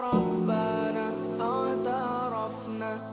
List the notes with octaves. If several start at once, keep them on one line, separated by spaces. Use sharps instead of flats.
F3 A3 D4 F#4 A#4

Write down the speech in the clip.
ربنا اعترفنا